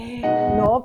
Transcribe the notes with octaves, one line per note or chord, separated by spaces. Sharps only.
B2 G#3 D#4 D#5 F#5